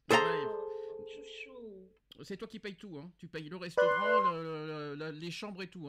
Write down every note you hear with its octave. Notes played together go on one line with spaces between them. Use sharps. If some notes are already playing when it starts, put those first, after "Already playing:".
G#4 A4 C5 E5 A#5
B4 D5 C6 F#6